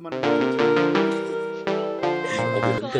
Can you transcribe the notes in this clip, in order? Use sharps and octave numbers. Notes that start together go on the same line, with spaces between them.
C3
A#2 D3 A#4
C3
A#2 D3 A#4
D3 F3
E3 G3 A#4
A#4
E3 G3 A4
D3 F3 C5
A#2
A#2